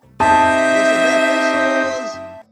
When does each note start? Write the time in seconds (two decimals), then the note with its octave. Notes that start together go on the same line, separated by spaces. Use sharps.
0.20 C4 D#4 G4 E5 A5